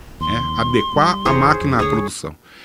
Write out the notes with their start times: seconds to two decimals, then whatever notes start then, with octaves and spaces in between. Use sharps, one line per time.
0.21 D#2 C6
0.96 G3
1.25 F#1 E3 G#4 C5 C#5
1.61 F2
1.79 D2 D3 G#4 C#5 D#6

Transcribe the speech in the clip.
é adequar a máquina à produção.